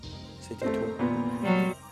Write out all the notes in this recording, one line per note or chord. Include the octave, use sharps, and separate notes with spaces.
A3 C4 C5
A#2 B3
F#3 G3